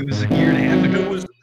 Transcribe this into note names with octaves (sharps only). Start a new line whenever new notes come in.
G#2
G#1 E3
F#3